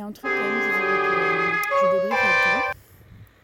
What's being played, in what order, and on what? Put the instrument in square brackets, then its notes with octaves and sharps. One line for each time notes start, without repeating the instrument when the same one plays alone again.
[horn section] D3 C4 G4 [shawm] G#4
[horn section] D3 F#3 G4
C#5
[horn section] B4 C5 G5 [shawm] D5